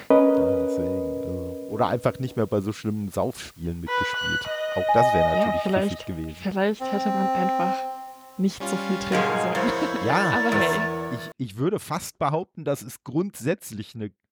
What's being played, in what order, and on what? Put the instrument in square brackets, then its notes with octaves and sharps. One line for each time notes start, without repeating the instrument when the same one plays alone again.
[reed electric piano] C#4 A#4 B4 D#5
[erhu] B4
F#6
D#5
[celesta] G#5
[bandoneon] C4
[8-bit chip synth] G3 C#4 F4
[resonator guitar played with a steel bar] G#2 B2 G#3 [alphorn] A#4 [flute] F5
[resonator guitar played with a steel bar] F2 [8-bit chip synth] E4 C#5 [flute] C5
[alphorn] A#4 [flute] D5
[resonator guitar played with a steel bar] E2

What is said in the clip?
Deswegen. Also. Oder einfach nicht mehr bei so schlimmen Saufspielen mitgespielt. Auch das wäre natürlich ja, pfiffig gewesen. Vielleicht hätte man einfach nicht so viel trinken sollen. Ja, aber das, hey. Ich, ich würde fast behaupten, das ist grundsätzlich eine